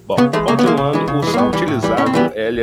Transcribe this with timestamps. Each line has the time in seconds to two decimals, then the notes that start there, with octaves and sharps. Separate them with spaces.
0.17 C#3 B3
0.33 E3 G#3 A3
0.48 C#3 A#3
0.59 B3
0.63 E3 G#3 A#3
0.77 C#3
0.93 E3 G#3
1.08 C#3
1.22 E3 G#3
1.34 A#3
1.38 A2 B3
1.53 E3 G3
1.68 A2
1.83 E3 G3
1.97 A2 C#4
2.06 C4
2.13 E3 G3 B3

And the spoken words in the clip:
Bom, continuando, o sal utilizado ele